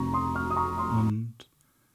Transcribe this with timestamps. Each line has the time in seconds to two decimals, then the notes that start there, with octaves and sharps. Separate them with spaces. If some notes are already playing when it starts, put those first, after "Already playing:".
Already playing: F1 F2 C3 A#5 C#6
0.14 C6 D#6
0.35 C#6 F6
0.51 D#6
0.56 A#5 C#6
0.78 C6 D#6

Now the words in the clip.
Und